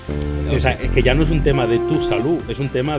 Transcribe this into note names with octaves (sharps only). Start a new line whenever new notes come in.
D2
F1
F4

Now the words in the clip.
o sea, es que ya no es un tema de tu salud, es un tema